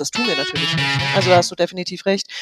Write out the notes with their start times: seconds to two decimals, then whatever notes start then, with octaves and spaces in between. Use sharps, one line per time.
0.16 A4
0.24 F#4
0.56 E3
0.78 C#3
1.00 C#3
1.22 B2